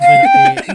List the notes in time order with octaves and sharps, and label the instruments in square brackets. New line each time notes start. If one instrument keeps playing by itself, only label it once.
[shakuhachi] F5
G5